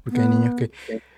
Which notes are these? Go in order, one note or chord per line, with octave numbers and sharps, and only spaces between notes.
B3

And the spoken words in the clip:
Porque hay niños que, Sí.